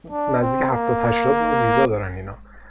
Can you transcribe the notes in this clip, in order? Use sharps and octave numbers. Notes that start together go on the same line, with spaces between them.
D4
C4
A#3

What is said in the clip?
نزدیک 70 80 نوع ویزا دارن اینا.